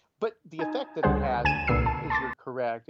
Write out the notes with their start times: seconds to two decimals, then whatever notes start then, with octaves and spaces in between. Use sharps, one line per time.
0.59 D#4 G#5
1.03 C#2 D3 G3 G#4 C5 F#5
1.44 D2 G#5 G#6 D#7 E7
1.67 C2 A#2 D3 B4 E6 C7
1.86 A5
2.10 A5 C6 D6 A6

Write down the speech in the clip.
But the effect that it has is you're correct.